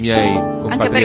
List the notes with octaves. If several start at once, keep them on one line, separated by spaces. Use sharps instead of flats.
E2 D3 A3 G5
A5
D5 G5
D3 A3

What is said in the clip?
miei, compatrioti.